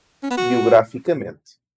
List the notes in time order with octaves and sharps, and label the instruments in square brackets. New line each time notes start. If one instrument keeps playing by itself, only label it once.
[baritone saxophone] C#4
B3
F#4